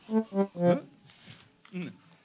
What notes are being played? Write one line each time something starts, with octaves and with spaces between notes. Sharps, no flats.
A3
G3
F3